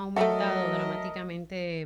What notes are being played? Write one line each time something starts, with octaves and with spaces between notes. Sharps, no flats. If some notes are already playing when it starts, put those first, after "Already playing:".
F#3 A3 F#4 A4 A#4 D#5 E5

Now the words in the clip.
aumentado dramáticamente